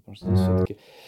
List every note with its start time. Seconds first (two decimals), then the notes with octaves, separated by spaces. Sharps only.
0.24 F#2